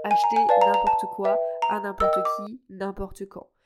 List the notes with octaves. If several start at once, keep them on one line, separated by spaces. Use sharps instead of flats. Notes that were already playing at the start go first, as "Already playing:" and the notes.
Already playing: A#4 D#5
G#5
A#5
G#5
B4 D5 F5 A5
A#5
A#5
A5
B4 E5 G5
A#5
A#4 D#5 G5 E6
E6
D6